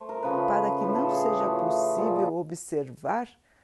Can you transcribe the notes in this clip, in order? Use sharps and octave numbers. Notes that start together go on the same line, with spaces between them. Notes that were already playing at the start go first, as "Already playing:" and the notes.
Already playing: A3 C5
A#4
C#3 F3 A3 B4
A2 F3 A3 B4
A4
G#4
G4
A2 F3 A3 F#4
A#2 F3 G#3